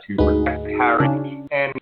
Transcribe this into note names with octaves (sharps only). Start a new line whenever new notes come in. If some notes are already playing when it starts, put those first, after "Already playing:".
D2 G#2 D#4 F#4 G#4 B4
C#3 C#4 D4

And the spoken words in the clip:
to protect Harry, and